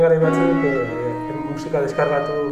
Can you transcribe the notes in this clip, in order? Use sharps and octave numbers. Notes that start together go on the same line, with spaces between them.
C#4 F#4
E5
D#4
D#5